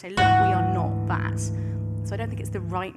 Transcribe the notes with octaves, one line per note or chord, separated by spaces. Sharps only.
D2 G#2 E3 F#4